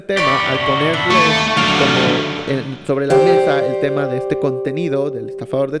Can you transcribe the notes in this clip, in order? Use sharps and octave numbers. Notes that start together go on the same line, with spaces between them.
G4 C#5 D5 B5 C#6
C3 F#4
D4 B4 E5
D#2 A3 C#6
D3 F#3 G3 A3 D5 F5
G4 C5 D5